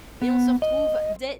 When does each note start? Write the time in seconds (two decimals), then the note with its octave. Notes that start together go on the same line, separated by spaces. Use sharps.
0.22 B3
0.62 D#5